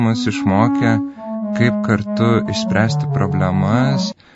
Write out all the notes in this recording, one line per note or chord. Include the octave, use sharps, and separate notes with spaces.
B3
C#4
C#4
A3
G#3
G#3
A3
F#3
D3
C#3
D3
D3
B3
G#3
F#3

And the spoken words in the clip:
mus išmokė, kaip kartu išspręsti problemas,